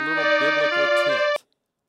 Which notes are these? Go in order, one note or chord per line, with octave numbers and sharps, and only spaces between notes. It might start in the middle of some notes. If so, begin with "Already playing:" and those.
Already playing: D#4
D5
D#4
F4
F4
C5